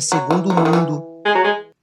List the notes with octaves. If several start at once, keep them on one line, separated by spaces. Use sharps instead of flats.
F#3
E3
F#3
E3
D#3
E3
G#3
F#3
G#3